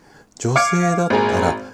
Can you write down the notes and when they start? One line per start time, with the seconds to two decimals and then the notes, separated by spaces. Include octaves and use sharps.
0.56 F5 D6 F6 G#6 C#7 D7
1.10 G#1 A#2 G#4 A#5